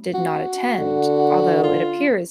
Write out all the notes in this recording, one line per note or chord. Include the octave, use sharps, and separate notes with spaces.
F#4
D3
F4